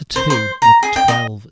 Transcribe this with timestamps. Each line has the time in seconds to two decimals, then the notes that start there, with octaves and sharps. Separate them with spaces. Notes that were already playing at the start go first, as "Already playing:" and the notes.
0.16 C5
0.30 C5
0.62 A#5
0.83 G#4
0.96 G5
1.08 D#5